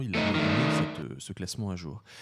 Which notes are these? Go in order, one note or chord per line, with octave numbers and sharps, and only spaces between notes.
A3 D#4
D#3 A3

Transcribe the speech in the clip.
il, la met, il met cette, euh, ce classement à jour.